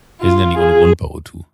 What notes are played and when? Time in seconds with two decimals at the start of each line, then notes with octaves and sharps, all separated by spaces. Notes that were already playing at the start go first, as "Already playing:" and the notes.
0.22 F4
0.59 G#4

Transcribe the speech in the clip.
wir sind ja nicht ohne Grund bei O2.